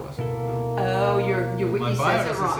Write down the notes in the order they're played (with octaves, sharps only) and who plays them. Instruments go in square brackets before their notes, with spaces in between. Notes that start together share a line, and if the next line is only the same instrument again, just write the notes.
[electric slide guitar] B2 E4 A4 [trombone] A#3